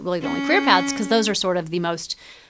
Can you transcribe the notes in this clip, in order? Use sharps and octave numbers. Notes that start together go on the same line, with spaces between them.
C#4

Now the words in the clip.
really the only career paths because those are sort of the most